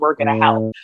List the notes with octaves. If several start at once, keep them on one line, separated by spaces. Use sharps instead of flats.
A2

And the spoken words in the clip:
we're going to help.